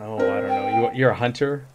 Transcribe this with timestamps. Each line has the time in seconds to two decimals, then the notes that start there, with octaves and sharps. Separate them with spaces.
0.18 C4 A#4
0.49 G5